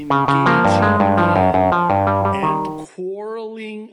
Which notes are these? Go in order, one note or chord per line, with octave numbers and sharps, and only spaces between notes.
C#3
C#3
F3 A#3
G2
G#3
G2
F3
F#2
F#2
F3
G2
G3
G3
D#3